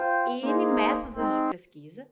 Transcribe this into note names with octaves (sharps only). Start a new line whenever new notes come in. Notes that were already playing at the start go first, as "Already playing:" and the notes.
Already playing: F4 C5 G5
A#3 D#4 G#4 C5
G#3 C4 D#4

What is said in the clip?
N métodos de pesquisa.